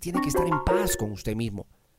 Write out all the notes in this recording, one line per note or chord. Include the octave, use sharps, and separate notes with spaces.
C4 D4 C#6 A#6
F#4 G4 C5 A5 B5
A5 A#5 C6 C#6 F6
F4 F#4 A#4 B4 C#5 A#5
A6